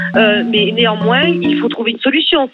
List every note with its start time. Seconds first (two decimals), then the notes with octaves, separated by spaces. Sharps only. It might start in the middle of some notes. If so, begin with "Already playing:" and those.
Already playing: F3
0.14 A#3
0.36 A#3
0.57 F3
0.79 F3
1.01 F3
1.23 F3 F4
1.44 D4